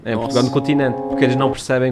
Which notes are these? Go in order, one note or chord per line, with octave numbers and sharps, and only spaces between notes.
C#3
C#3
C4
C#3
C4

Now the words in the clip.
Em Nossa. Portugal, no continente, porque eles não percebem